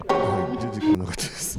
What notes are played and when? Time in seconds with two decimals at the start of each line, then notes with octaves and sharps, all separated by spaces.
0.09 F#3 G4 C#5
0.80 D#4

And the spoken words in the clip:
た。はい。出てこなかったです。